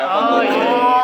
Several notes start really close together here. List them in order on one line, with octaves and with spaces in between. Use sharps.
D5 C4 C#4 B4 A4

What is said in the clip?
berapa Oh iya, tuh. iya.